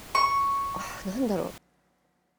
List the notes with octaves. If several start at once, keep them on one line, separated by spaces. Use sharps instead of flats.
C#6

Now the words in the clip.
あなんだろ